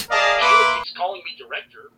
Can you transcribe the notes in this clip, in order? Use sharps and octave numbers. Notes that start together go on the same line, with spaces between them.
G#4 A#4 D5 D#5 F5 A5
A#3 B4 E5 C6 D6